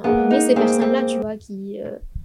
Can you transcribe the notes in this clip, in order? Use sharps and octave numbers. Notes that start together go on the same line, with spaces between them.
G#3 A#3 B3
D#4
G#3 A#3 C4
C4